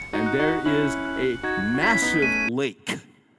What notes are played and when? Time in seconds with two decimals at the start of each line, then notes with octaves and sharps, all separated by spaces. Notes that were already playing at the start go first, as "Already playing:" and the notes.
Already playing: C#7
0.13 D#4 F#4
0.26 F#6
0.39 D#4 F#4
0.65 C#4 E4 F#7
1.05 F#6
1.43 D#4 F#4 G#6
1.74 F#4
1.82 C#4 E4 B6
1.93 E4
2.02 B3 D#4
2.22 A3 C#4 D#7